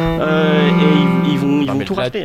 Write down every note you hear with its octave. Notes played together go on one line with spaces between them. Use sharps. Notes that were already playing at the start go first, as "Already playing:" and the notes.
Already playing: E3
F3 G3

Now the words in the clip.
euh, et ils, ils vont ils Non, vont tout là, racheter.